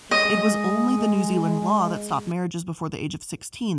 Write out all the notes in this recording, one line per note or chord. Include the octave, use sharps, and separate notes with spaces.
G#3 D#5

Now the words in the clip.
It was only the New Zealand law that stopped marriages before the age of 16